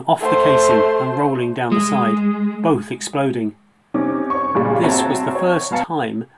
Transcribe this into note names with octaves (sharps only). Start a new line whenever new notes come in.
A3 C5
G#3
C3 C#4 D#4 D6
C#5 C#6
B1 G2 A#2 C#3 G3 G#3
C4 F#4 C#5 E5 A5 A#5
C#5
B2 B3 F5 A5 A#5 C#7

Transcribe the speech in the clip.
off the casing and rolling down the side, both exploding. This was the first time